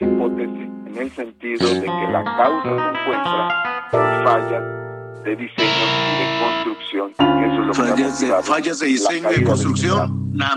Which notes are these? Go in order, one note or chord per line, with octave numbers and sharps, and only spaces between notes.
F#3 G#3 C4 F4
F#2
F3
G#2
A#3
C4
B2
D#4
E4
C#4
F3
F5
B3
A#2 G4 A4 A#4 D5 E5
E4 A#4
D2 C#4 F4 B5 F7
G2 C3 D#3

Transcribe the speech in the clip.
hipótesis en el sentido de que la causa se encuentra en fallas de diseño y de construcción y que eso es lo fallas que de, fallas de diseño y de construcción nada